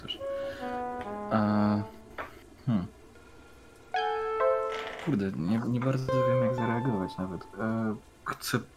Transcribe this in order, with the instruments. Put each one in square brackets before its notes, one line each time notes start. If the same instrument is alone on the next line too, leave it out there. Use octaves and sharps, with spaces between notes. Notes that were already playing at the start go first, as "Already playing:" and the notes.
[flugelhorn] C#5
B3
G#3
A3
[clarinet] A4 [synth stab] F#5 G#5 G6
[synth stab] C5 E5
[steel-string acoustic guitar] C5
A5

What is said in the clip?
też. A, hmm. Kurde, nie, nie bardzo wiem jak zareagować nawet. E, chcę